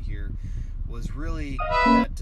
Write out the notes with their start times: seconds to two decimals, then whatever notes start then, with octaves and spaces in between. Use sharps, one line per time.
1.59 D#5 F5 D#6
1.71 B4 E5
1.86 A#3 C#4